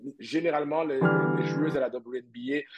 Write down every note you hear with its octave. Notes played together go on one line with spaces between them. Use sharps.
D3 E3 G3 F6